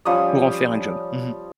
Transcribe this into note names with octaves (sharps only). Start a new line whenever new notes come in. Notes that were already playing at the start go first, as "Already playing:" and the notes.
F3 G3 C#4 D#6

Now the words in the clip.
pour en faire un job. Mmh